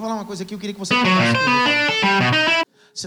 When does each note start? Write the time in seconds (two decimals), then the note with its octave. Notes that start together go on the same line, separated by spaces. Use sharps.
0.91 B3
1.05 F#3
1.19 A#2
1.35 C5
1.47 B3
1.66 D4
1.89 A4
2.03 G3
2.21 B2
2.33 D#4
2.48 E4